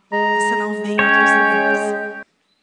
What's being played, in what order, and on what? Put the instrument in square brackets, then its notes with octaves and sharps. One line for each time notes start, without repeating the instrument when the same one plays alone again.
[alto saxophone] G#3 [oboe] A#5
[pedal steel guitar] C#4 C#5 [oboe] G5